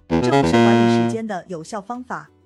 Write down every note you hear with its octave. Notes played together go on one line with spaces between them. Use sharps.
E2
B2
C#3
E2
A#2